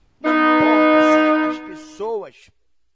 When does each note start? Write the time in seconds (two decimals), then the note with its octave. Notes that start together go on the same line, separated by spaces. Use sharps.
0.25 B3 D#4